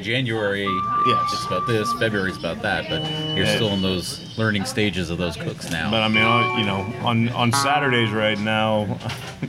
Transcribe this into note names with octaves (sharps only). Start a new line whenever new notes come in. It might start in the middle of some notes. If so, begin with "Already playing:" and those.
D6
D#3 F#7
F#4 C#6 D7
A5
C#3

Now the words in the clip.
January, Yes. it's about this. February's about that. But you're Yeah. still in those learning stages of those cooks now. But I mean, I- you know, on on Saturdays right now,